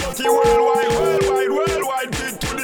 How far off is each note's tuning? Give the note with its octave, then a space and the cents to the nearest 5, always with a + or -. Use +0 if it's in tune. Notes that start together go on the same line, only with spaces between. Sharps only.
A#4 +0 C#5 +0 G#5 +20
G4 +0 B4 +0